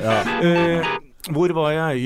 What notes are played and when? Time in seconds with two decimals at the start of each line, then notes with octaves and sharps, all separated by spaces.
0.10 F#4 A4 C5 D5 F5 F#5
0.25 A#3 F4 G4 G#4 B4 A5
0.43 F3
0.56 F#2 G4 A5
0.70 F2 E3
0.83 G4 G#4 A#4 B4 G#5 A#5